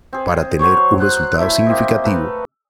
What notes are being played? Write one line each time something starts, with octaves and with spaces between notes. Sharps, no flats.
C4 G#4
F#3 C5 C#5 C#6
C5 A#5 F#6
A3 E4 E5
A#3 C4 D#5
A3 B4 A#5